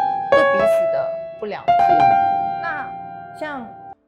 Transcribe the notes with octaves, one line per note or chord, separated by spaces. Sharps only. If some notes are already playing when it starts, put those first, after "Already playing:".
Already playing: G5 G#5
C#5
E5
F5
G5
F5
G5
F5